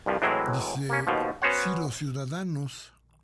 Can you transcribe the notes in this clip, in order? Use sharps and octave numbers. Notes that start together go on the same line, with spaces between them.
C2 G2 F3
A2 E3 F#3 G#3 C4 E4
A#3 C#4
D#2 B2 F3
B3 C#4 F#4 C5 C#5 F#5